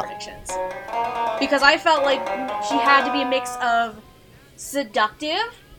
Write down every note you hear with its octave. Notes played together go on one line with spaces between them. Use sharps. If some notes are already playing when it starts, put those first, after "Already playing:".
Already playing: G#3
F#3
G3
A3
A#3
B3
A#3
A3
G3
G3
F3
G3
F#3
G3
G#3
A#3
C4
B3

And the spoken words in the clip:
predictions, because I felt like she had to be a mix of seductive,